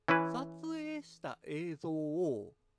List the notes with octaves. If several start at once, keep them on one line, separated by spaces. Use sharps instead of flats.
E3 C#4 E4 B4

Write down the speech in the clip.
撮影した映像を